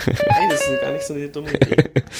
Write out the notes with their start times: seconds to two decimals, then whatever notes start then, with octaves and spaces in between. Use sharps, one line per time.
0.20 D5
0.30 G#5
0.40 A5
0.50 D5
0.60 C#5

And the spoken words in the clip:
Ey, das ist gar nicht so eine dumme Idee.